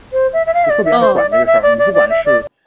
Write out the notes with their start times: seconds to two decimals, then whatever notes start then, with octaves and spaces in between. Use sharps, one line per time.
0.13 C5
0.33 E5
0.47 E5
0.54 F5
0.64 E5
0.70 D5
0.85 E5
1.01 C5
1.16 D5
1.32 E5
1.47 E5
1.63 D5
1.79 D5
1.94 D5
2.10 E5
2.25 D5